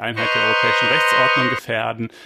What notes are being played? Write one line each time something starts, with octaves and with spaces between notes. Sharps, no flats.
B4 C5 D#5 A#5 C6 C#6